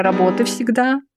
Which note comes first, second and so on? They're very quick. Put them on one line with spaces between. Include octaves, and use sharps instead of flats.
B3 D#4 G3 G#4